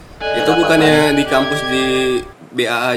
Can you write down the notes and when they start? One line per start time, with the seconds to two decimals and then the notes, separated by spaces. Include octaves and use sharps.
0.21 A4 D5 D#5 G#5 F#6
1.27 G4 G#6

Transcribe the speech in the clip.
itu bukannya di kampus di BAA